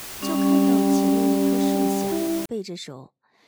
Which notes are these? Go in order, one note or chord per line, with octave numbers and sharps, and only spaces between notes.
G3 C#4
E4